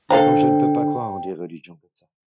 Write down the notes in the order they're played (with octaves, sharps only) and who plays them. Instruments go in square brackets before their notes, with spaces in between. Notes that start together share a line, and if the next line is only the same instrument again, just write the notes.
[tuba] D3 [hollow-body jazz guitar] A4 F5 A#5 [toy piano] C5 [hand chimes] G5